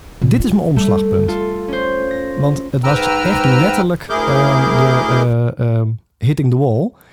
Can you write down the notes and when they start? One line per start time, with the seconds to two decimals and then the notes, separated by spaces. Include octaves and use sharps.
0.22 A#2
0.39 F4
0.76 G3 A3
1.28 F4 A4
1.68 C#4 C5
2.11 A#6
2.84 G#2 B4 G5 A#5 E6 F6
4.09 D2 E4 G#4 A#4 D6 G6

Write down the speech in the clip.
dit is mijn omslagpunt. Want het was echt letterlijk ehm, de eh, ehm, hitting the wall.